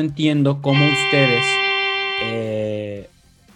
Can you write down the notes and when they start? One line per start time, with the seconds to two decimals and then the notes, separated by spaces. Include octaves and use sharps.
0.69 G4 C6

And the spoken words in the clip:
entiendo cómo ustedes eh,